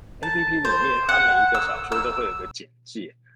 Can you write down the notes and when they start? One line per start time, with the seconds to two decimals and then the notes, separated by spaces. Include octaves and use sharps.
0.23 A5
0.65 C5
1.09 F#5
1.55 E6
1.92 E6